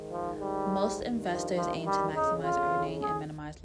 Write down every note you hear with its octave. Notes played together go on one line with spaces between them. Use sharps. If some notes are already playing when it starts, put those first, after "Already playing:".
Already playing: G#2 D#3
F3
G3
G2 D#3
F3
F3
G3
F2 C#3 D#4
F4
G#4